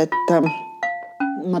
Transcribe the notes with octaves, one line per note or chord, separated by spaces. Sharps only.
F4
A5
F5
C#4